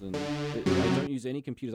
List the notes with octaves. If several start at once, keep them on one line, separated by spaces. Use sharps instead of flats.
D3
F#2 C3 F#3